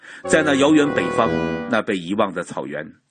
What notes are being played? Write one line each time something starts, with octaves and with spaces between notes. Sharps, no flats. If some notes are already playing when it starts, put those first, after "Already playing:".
F#2 C4 F#4 C#5
D#1 B3 B4
E2 G2 A#3